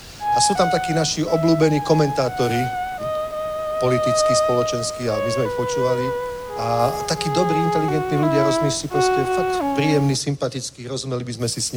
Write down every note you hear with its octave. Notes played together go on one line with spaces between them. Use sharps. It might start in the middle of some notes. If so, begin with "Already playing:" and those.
G#5
F#5
E5
G#5
F#5
D#5
D#5
C#5
B4
G#4
G#4
F#4
E4
F#4
F#4
C#4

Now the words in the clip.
A sú tam takí naši obľúbení komentátori, politickí, spoločenskí a my sme ich počúvali. A takí dobrí, inteligentní ľudia, rozmýšľali proste fakt príjemní, sympatickí, rozumeli by sme si s